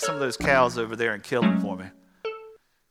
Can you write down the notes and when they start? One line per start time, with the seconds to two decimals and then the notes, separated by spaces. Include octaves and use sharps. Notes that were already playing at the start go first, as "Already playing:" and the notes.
0.02 A4 C#5 A#5 E6 F6 G#6
0.40 A#1
1.42 F#3 G#3 A3 C#4
2.25 A4